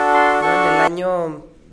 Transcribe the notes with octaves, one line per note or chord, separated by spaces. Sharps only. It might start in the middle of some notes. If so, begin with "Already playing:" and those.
Already playing: D4 F#4 A4
C6
D4 F#4 A4 C#6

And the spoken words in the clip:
¿no? En el año